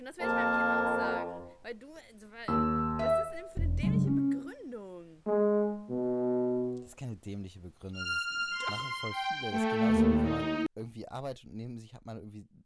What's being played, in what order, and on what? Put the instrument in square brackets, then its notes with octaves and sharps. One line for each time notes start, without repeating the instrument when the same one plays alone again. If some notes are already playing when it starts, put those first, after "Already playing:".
[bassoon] F2 [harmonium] A#3 A#4 A5
[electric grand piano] D#2 E6
[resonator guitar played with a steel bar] E5
[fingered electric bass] E1
G2 C#3 F#3 G#3
C#4
[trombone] G#3
B2
[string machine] F6
C6
G5
A3
D#2
D#4